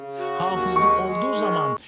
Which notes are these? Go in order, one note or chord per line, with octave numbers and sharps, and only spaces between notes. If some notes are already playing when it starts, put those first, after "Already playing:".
Already playing: C#3
F#4
D#2
G#3 C#6
G#3
D#3